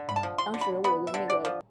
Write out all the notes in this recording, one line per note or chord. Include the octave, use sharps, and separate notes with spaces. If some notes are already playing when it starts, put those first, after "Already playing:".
Already playing: D3
B5
A5
F3
C6
D3
B5
B3 B5
E5
D3
D5
F3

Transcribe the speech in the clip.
嗯。当时我的那个